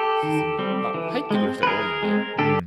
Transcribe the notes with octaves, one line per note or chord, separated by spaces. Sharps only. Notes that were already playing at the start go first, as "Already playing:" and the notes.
Already playing: G4 A4
D#3
G3 C4
E3
G#3 C4
B4
E3 G#4 A#4
G#3 C4
D3 G4 A4